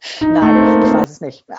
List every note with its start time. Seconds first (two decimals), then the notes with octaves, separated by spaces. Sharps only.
0.21 D#4
0.42 A3
0.55 C4
0.63 A#3
0.84 C4